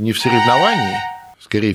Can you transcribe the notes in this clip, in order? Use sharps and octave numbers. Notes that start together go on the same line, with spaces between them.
F#5 G5 A#5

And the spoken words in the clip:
не в соревновании, скорее